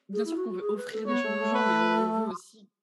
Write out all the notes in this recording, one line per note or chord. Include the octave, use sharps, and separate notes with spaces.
G#4
E4
F#4
F#4
G#4
B4
A4
B3 C#5
A3
A3
B4